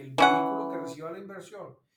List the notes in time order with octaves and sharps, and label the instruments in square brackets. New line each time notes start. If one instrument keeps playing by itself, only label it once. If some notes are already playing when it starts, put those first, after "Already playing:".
[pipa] E3 C#4 F#5